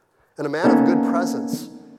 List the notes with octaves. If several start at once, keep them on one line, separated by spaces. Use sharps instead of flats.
A#3 B3 C#4 D#4 A4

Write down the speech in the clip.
and a man of good presence,